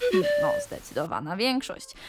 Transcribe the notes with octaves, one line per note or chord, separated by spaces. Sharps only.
B4
F#4
D5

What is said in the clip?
Hm, no, zdecydowana większość.